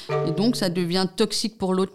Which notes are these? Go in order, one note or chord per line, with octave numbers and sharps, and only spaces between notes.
D3 G4 A4 D#5 F#5 D6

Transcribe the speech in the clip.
Et donc ça devient toxique pour l'autre.